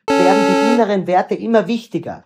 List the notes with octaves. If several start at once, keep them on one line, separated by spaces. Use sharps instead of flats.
C#4 A4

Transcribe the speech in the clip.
werden die inneren Werte immer wichtiger.